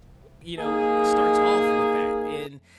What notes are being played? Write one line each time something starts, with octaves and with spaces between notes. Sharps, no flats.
A#3 D#4 G#4